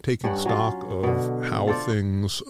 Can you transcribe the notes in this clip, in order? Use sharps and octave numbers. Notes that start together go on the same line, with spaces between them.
G2 C#4 F#5
F#3 C#4 F4
B2 D3
F4 A4 C5 D5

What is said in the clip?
taking stock of how things